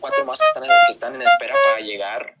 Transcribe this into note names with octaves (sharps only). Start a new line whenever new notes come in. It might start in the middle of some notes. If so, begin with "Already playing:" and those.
C#5
D#5
F5
F5
C#5